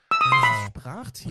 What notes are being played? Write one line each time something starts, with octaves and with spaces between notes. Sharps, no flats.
E6
D#6
C6
B5